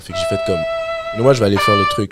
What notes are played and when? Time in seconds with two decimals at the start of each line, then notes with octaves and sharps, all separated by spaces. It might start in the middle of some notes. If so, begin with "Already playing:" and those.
0.11 E5
1.55 D5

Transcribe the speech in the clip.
Fait que j'ai fait comme, you know what, je vais aller faire le truc.